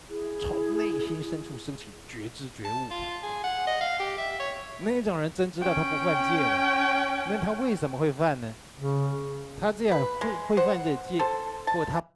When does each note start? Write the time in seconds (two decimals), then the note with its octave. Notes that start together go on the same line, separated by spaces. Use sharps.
0.09 E4 G#4
2.65 A5
2.91 F4
3.23 G#4
3.44 F#5
3.67 D#5
3.81 F5
4.00 G4
4.18 E5
4.40 C#5
5.61 C#4 G5
8.76 C#3
9.91 B4
10.21 G#3
10.57 C5 F#5
11.19 A4 C5
11.67 A5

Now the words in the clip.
从内心深处升起觉知觉悟，那种人真知道他不犯戒了。那他为什么会犯呢？他这样会会犯这戒，或他